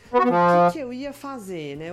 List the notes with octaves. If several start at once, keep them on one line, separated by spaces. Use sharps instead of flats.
B3
F#4
B3
F3